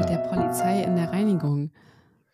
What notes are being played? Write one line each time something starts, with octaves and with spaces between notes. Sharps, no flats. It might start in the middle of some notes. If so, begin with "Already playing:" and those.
Already playing: B2 D#5 E5
E5
B2 F5
F5
E5